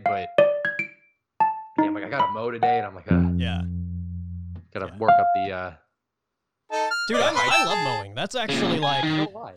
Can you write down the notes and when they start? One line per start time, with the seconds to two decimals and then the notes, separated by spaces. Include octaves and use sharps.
0.06 F5
0.38 D5
0.65 G#6
0.79 D7
1.40 A5
1.78 D#4
2.20 B5
2.63 F#5
3.11 F2
5.08 F5
6.72 D#4 A4 A5
6.91 F6
7.13 D5 D#5
7.35 B4 B5 C6
7.50 G5 A5 E6
7.69 G#4 A5
8.49 A#2 C#3
8.83 C3 G#5
9.03 D#3